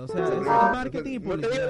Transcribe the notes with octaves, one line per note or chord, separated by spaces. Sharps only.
A4
F#4
G4
G3 A#3 D#4 G#4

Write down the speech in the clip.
O sea, es, es marketing y no te digo publicidad.